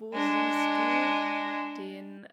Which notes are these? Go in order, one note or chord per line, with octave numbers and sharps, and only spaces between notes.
G#3 D4